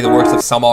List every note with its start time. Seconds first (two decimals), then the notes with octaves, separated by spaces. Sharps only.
0.04 D#4 F#4
0.19 F4 G#4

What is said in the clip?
the works of Samael